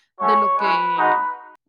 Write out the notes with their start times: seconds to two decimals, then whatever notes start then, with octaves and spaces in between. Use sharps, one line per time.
0.19 A3 C#4 F#4 C#5
0.58 G#3 C#4 E4 B4
0.98 G#3 D#4 F#4 B4